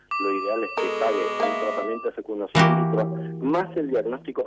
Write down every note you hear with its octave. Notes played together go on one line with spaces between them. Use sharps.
D6
B2 G#3 A4 A#4
A#3 E5 F5
E3 A#3 F#4 G4